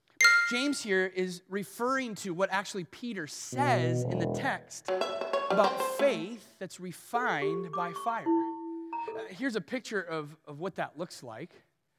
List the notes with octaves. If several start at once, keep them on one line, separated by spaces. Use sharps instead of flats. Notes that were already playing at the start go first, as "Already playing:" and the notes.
F6 A#6 C7
B2
E1
F#3
E5
E5
C#5
G3
C4
C5
A3
A4
G4
D6
C#6
E4
A#5
A4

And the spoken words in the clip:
James here is referring to what actually Peter says in the text about faith that's refined by fire. Uh, here's a picture of, of what that looks like.